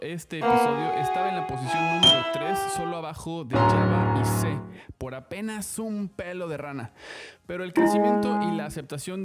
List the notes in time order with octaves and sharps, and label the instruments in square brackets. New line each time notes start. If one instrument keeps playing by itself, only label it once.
[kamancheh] A#3 B3
F#4 G#4
E4 G#5
[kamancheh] E4 E5 [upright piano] G7
[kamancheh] G4
[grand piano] D1 F#2 F#3 C#4 A#5 C6
[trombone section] G#3 [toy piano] E4